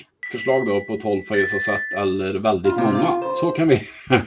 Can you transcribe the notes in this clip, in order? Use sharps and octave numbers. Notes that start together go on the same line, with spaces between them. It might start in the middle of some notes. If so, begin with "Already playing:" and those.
B6
A6
F4
C3
F4
C5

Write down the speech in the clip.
spikförslag då på 12 Faisa sätt eller väldigt många. Så kan vi,